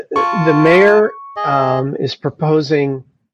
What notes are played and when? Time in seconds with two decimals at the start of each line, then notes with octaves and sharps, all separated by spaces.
0.16 F4 A5 C#6
1.37 G#4 D#5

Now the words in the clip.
the mayor um, is proposing